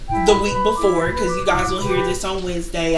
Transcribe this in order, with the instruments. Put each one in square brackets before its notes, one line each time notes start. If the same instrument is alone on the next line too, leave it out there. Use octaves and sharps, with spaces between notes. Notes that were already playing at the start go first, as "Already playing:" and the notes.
[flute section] E4 G5
B5
B4
B5
E4 D6
B4 B5
D6
E4 D6
D6
G4 B4 B5
D6
B5